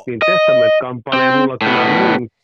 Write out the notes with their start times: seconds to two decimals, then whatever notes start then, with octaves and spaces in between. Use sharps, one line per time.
0.22 D#5
1.13 C4
1.62 A2 B3